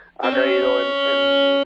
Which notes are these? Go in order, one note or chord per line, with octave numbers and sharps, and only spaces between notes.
C4
C#4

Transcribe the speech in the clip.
ha caído en, en,